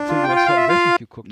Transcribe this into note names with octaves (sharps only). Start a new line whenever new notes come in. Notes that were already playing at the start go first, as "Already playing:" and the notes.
Already playing: D4
F4
G5
F4
G5
F4 F5
E5
F4 F5